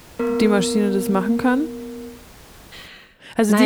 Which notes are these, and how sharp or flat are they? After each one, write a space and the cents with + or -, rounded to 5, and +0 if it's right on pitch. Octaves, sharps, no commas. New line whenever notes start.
B3 +0 A#4 +0